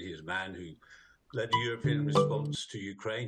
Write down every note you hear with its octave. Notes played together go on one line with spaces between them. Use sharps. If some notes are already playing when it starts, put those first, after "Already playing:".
B5
D3
G2 D6